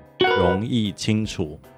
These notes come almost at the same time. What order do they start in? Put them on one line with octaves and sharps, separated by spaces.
F#4 F#5 A#4 B4